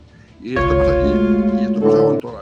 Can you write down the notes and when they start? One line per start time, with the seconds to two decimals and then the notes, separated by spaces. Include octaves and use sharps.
0.56 G1 C#2 C3 F4 C#5
1.03 G#3 A3 F#4
1.81 A2 D3 A4